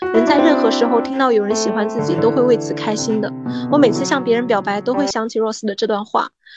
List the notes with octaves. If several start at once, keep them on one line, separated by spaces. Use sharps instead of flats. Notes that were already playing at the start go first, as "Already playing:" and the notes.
F#4
E4
D4
C4
A3
D3
E3
D3
C3
B2
D3
E3
F#3
G3